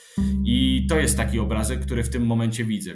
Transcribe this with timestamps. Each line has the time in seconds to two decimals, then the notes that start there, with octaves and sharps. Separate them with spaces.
0.18 C#2 G3